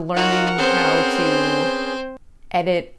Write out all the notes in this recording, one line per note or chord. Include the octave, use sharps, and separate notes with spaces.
D#4 F4 F#4 A#4 F5 F#5
C4 C#4 G#4 B4 C5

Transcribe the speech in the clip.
learning how to edit